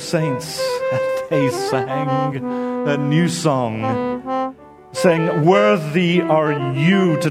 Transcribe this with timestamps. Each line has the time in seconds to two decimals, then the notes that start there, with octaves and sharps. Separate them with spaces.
0.17 B4
0.58 C5
0.69 B4
0.79 C5
1.32 C5
1.41 B4
1.52 F4
1.58 G4
1.68 A4
1.73 G4
1.89 C4
2.05 C4
2.35 B3
3.82 C4
3.93 B3
4.24 C4
4.96 C5
5.07 B4
5.18 A4
5.50 C5
6.12 E4
6.44 A4
6.59 F4
6.75 E4
6.91 F4
7.06 C5